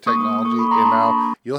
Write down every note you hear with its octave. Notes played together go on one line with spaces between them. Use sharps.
A#3 C#6 D#6
A#3
A4 C#6 D#6
B5 C#6
A#3
A#5 C6
D4 A5 B5
A#3